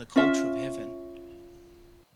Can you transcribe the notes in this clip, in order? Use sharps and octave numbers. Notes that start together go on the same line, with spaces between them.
C#4 F4 E5